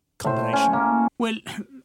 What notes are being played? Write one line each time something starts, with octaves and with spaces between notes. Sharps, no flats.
A2 C5
C#4
A#3